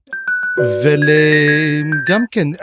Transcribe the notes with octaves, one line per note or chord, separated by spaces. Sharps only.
G6
F#6
F#6
F#4 B4 D5
G#6
A6
A#6
G#6
G6
A6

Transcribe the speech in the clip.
וגם כן,